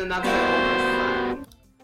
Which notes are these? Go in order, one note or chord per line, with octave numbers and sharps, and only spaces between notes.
G3 A#3 B3 E4 F#4 G4 C5